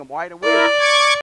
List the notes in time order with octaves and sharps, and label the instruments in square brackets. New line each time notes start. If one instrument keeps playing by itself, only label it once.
[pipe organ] E4 A#4 [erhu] D5
[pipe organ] C#6 D6 G#6